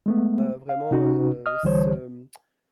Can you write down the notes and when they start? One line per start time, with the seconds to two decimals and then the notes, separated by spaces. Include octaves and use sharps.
0.06 G#3 A3 B3
0.69 F5
0.91 C3 C#4 D#4 F#4
1.46 D#5 D#6 F6
1.63 C2 D3 E3 G3 C5 C#5